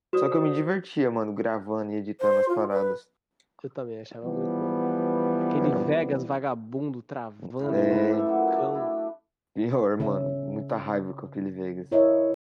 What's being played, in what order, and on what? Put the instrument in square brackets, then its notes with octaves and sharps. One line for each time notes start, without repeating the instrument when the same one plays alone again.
[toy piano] F#4 [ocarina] C5 [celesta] D5 D#6 E7
[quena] C5
F4
B4
[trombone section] E3 F3 G3 B3
[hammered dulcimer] A2 C#3
B4
G4 A4 E5
A#2 F#3
A3 D4
D4 E4
[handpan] C#3 C#4 E5
E4 A#4 C#5 D#5 E5